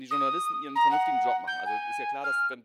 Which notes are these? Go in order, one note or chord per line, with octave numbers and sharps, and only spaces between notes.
D#6
A#5
F#5
G6
G#5
F6